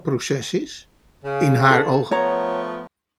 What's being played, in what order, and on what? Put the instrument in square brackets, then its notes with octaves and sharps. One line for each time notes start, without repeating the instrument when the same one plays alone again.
[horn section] C#3
[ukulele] G#4 A4
[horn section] F3 A3 B3 [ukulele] C#5 A#5